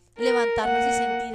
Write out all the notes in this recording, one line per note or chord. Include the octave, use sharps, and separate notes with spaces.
A#4
A#3 F#5